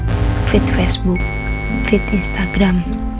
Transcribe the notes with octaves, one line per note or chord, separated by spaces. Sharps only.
A#1 E2 G2
G#1 C#7